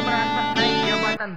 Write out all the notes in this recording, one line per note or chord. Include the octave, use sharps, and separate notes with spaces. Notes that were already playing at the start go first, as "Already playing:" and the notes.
Already playing: C#2 B2 A3 D4
D3 A3 C#4 D4 F#4
E4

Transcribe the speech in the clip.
merasa naik jabatan